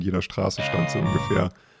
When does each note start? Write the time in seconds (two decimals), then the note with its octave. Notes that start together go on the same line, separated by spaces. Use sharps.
0.59 C#2 D#5 F5 D#6
1.03 G1 F#2 A2 A#5 C#6 D6